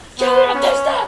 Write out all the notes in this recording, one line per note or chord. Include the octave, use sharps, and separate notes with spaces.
B3
C#4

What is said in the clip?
Kan ni vara tysta?